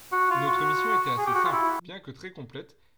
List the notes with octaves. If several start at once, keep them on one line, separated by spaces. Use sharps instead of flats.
F#4
F4
F#4
G#4
G4
F#4
F4
E4